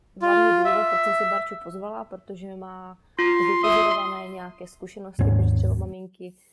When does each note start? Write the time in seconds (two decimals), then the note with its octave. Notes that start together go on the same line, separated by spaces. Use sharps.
0.22 F4
0.65 E5
3.19 F4 C6
3.64 E5 C6 D#6
5.19 D#2 G#2 C#4